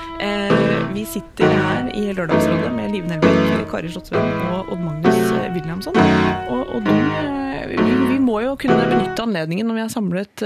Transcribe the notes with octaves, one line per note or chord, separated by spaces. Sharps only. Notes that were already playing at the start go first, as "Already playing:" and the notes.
Already playing: E4
C3 E3 A3
G#2 D#3 F#3 F#4
F#2 E3 A3 D#4
F#2 E3 A3
A2 E3 G#3 E4
C3 F#3 A3 F#4
F#2 D#3 F#3 A3 F#4
G#2 D#3 G#3
G#2 F#3 A3
C3 E3 G#3 F#4
F#4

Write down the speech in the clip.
Eh, vi sitter her i Lørdagsrådet med Live Nelvik, Kari Slottsvenn og Odd Magnus eh, Williamson. Og, og du eh, vi, vi må jo kunne benytte anledningen når vi er samlet